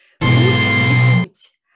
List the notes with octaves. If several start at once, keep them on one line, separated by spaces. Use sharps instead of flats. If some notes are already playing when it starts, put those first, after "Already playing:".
B1 G#2 B2 E3 A4 C6